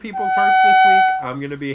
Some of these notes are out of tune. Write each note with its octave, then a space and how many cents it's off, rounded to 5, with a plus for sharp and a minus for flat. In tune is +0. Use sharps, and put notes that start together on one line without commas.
F#5 +30